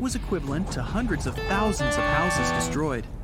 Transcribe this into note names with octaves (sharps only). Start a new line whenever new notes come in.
A4
A#3
D4 D5
G5 A5 C#6
E2 B3